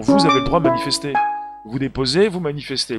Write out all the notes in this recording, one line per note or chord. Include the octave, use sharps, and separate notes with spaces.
C#4
D6
E4
G#5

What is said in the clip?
Vous avez le droit de manifester. Vous déposez, vous manifestez.